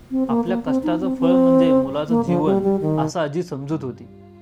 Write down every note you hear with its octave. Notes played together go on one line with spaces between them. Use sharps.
C4
A#3
A#3
C4
D#4
C4
C4
A#3
F3
G3
G3
D#3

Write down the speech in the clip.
आपल्या कष्टाचं फळ म्हणजे मुलाचं जीवन असं आजी समजत होती.